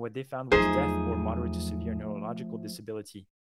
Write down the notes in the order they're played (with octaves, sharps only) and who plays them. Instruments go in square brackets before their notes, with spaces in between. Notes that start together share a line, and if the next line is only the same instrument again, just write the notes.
[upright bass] E2 F#3 [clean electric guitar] F3 A3 [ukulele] D#4 C5 [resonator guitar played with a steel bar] G#4